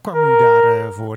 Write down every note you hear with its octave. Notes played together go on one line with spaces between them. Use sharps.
A#4